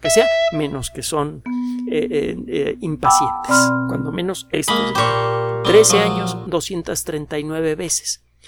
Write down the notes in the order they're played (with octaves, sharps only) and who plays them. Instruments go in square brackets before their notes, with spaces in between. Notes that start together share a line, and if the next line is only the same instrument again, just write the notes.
[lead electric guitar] E5
[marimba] B3
F#5 G5 A5 B5 D6 E6
B2 C4 D5 B5 C6 F6
[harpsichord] G#3 A#3 [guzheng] B5
[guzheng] A#2 G4 [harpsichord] C5 C#6
[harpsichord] G3 C4
F3 F#3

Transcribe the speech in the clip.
que sea, menos que son eh, eh, impacientes, cuando menos estos de aquí. 13 años, 239 veces.